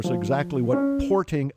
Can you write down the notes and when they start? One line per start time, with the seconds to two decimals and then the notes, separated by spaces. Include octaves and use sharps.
0.04 F3
0.73 C#4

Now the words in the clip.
us exactly what porting